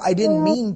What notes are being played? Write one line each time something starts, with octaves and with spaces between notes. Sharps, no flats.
D#4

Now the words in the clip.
I didn't mean